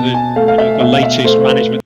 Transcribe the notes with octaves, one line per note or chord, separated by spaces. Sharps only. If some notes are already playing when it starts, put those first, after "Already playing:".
Already playing: B2 A5
G#5
A3 F5
F5
E5
B2 E5
F5
E5
A3 C5
C5
B4